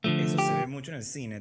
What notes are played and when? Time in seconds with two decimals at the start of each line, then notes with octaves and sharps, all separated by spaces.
0.04 D3 F3 A3
0.38 G4